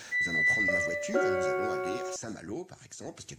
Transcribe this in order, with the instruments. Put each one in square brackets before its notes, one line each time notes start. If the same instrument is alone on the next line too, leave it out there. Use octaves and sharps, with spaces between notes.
[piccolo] B6
[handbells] D5
[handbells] F#4 C#5 F6 [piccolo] F#5